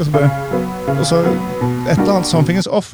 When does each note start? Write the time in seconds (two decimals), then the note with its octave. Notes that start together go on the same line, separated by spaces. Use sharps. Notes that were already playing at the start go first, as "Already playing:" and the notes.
0.14 C#3
0.51 F#3 B3
0.87 C#3
1.23 F#3 B3
1.61 B2
1.97 G3 A#3 D4 F#4
2.34 B2